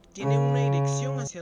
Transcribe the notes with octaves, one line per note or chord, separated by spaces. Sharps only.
C#3